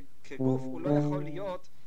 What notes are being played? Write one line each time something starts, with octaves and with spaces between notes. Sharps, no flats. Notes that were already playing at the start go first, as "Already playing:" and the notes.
C3
D3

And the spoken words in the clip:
כגוף הוא לא יכול להיות